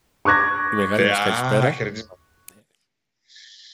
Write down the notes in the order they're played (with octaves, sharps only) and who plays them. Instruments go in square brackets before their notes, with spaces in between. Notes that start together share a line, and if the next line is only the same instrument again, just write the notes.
[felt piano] C#6 D6 F#6 G#6 A#6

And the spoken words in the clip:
Η μεγάλη μας Α, καλησπέρα. χαιρετίσματα.